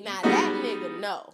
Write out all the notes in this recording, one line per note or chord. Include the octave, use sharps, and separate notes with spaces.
G3 G#3 B3 D#4 F#4